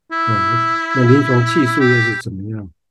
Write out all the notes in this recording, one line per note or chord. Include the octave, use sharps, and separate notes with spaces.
E4
G4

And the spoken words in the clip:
哦，那临床技术又是怎么样？